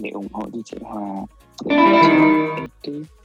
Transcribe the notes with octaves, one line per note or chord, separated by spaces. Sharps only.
D4
E4
G3
E4
D#3